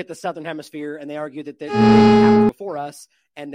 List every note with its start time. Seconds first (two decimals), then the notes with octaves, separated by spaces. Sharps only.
1.71 A#2 A3 G#4